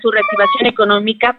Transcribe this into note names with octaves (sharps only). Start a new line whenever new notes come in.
D6
D#5
D6
C#6